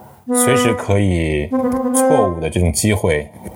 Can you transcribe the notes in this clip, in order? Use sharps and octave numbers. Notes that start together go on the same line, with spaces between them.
B3
C4
B3
C4
B3
C4